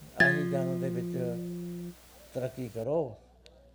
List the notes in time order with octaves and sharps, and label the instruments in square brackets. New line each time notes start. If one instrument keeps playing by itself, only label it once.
[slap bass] F3 [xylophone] G#6 A6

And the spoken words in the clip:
ਆਹੀ ਜਨਮ ਦੇ ਵਿੱਚ ਤਰੱਕੀ ਕਰੋ